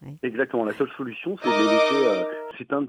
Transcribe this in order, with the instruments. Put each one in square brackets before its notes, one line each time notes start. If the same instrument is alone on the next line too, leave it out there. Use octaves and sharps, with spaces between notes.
[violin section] D#4 D#5 D6 [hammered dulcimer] A#4 E5